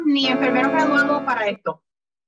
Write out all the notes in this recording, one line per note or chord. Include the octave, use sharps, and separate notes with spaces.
A2 D3 F3 A3 C4 C#4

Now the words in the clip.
ni enfermeros graduados para esto.